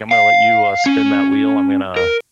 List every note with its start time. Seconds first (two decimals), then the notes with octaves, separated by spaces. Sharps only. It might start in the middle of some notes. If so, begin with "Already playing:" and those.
0.11 F5
0.86 C#4
1.97 A#4